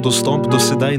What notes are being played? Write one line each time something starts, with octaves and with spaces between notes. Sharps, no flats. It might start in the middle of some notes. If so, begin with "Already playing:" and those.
Already playing: A#2 G3
G#4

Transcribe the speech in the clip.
dostop do sedaj